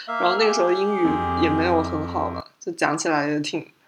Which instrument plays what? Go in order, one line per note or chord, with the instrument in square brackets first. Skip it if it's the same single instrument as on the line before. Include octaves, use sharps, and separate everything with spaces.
[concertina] A#3 E5 F5
G4 G#4
[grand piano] F2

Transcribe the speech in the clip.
然后那个时候英语也没有很好嘛，就讲起来也挺